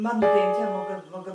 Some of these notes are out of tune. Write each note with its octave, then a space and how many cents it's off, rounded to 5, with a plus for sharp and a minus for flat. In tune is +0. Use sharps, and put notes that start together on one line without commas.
G#4 +10 D5 +0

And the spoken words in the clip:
Mam zdjęcia, mogę, mogę